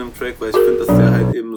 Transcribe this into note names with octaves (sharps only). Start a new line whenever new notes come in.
F#4 G#4 A#4
B1 F#3 D4